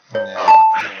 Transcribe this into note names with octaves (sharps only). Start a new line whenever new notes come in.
C#5
A5